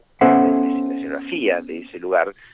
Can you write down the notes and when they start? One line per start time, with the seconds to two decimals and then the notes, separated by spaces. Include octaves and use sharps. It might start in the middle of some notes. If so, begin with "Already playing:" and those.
0.21 B3 C#4 A4 C5 E5 F#5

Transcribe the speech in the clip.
la, la escenografía de ese lugar,